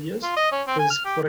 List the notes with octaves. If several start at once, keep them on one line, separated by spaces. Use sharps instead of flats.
F4
D#5
C#4
C4
G#5
F6
G4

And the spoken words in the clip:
ellos, pues por